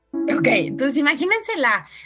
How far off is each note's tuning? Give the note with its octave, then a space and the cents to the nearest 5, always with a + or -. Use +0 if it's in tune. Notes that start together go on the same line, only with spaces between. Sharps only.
C#4 +0 E4 +0